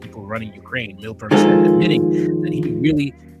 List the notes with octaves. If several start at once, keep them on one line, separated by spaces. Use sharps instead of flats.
D#3 F3 G#3 A#3 F4 A4